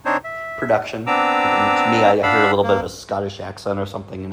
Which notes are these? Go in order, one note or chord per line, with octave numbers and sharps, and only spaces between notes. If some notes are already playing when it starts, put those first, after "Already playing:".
C4 D4 D#4 C5 C#5
E5
B3 C4 D4 A#5 D6 E6
D4 F5 F#5 B5 E6
A#3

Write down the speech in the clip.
production. And to me, I hear a little bit of a Scottish accent or something in